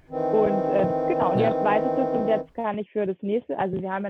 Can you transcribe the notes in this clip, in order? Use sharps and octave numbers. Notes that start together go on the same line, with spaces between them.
D#3 E3 C4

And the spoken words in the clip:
Und äh, genau, und ja. jetzt weiß ich das und jetzt kann ich für das nächste, also wir haben ja